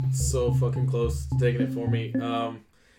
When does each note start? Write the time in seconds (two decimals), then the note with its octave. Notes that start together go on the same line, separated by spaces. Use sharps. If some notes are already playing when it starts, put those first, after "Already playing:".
Already playing: C3
0.20 D2
0.48 C3
0.76 C3
1.04 D2
1.32 C3
1.60 C4
1.87 A#2
2.15 C4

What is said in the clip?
so fucking close to taking it for me. Um,